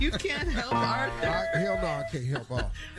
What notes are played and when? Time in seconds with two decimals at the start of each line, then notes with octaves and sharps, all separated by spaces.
0.71 A#2 A#5 D6
1.19 E5
1.33 G#6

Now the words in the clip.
you can't help Arthur. I, hell no, I can't help Arthur.